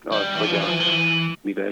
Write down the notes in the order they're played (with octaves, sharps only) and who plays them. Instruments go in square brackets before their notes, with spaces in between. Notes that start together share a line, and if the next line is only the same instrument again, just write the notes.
[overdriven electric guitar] G3
E3
F3
E3
F3
E3
F3
E3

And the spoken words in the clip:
az, hogy a, mivel